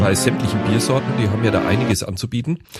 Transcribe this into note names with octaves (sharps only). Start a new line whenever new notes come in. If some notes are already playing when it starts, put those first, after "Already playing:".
Already playing: C3 F3 G#3 C4
A#2 F#3 A3 D4 F4
B2 F#3 A3
G3 A#3 C#4 E4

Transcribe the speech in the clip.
bei sämtlichen Biersorten, die haben ja da einiges anzubieten.